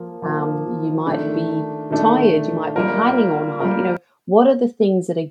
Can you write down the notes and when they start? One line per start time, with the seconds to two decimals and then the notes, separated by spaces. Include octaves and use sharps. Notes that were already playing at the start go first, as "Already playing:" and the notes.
Already playing: F3 A#3 F4
0.22 F3 A#3 F4
1.06 D#3 A3 D4
1.91 D#3 A3 D4
2.76 G3 A#3 F4 A#4
3.60 G3 A#3 F4 A#4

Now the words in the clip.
um, you might be tired you might be partying all night you know what are the things that are